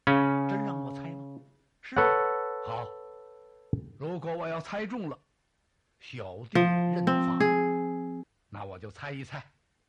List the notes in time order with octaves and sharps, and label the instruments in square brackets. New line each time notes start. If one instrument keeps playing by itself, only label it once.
[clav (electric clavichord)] C#3 C#4
A4 B4 C#5 F#5
[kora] F3
C4
G#4